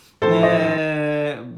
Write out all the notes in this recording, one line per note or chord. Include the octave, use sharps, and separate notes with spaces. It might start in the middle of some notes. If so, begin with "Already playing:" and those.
A2 F3 A4 C5
C5 D#5